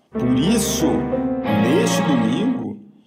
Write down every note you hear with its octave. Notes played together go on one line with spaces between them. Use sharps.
D2 C3 D#3 G3 A3
A#3
B3
C4
A#2 F3 A#3 C#4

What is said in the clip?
Por isso, neste domingo,